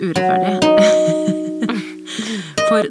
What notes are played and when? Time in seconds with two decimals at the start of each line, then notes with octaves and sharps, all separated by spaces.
0.16 F#3
0.62 D#4
2.58 D#5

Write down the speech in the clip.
urettferdig. For